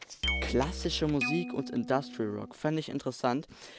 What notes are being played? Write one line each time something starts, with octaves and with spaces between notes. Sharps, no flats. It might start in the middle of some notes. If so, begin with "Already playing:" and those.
C2 C#7 G7
B3 D#7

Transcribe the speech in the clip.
klassische Musik und Industrial Rock. Fände ich interessant.